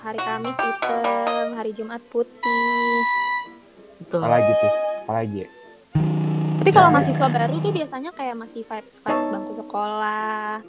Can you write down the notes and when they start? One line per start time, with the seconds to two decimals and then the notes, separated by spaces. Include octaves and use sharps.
0.18 F#4
0.44 C4
0.59 G4
0.82 B2
1.04 G3
1.27 D#5
2.43 B5
4.29 D#5 G#5
5.95 D#3 F#3
9.08 B3 D#4 C#5 D#5 E5 A5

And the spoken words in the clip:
hari Kamis hitam, hari Jumat putih. Betul. Apalagi tuh? Apalagi ya? Tapi kalau mahasiswa baru tuh biasanya kayak masih vibes vibes bangku sekolah,